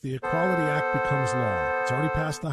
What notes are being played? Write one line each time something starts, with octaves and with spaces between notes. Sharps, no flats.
B3 A4 C5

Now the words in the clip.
the Equality Act becomes law, it's already passed the